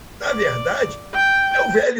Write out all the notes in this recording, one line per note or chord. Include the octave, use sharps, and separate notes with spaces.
D5
G5